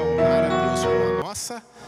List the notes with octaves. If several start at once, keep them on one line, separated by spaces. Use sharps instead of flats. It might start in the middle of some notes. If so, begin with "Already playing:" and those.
Already playing: E2 A#4
B2 F#3 E4
E4
E2 F#4
B2 F#3 A#4